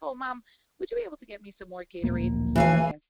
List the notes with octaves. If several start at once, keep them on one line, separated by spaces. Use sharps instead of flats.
D1 A#1 A#3
E3 F5 G#5